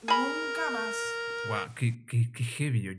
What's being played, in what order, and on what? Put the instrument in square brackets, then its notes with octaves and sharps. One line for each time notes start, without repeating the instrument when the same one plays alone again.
[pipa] G#4 B5 [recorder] A#4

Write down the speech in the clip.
Nunca más. Wow, qué, qué, qué heavy.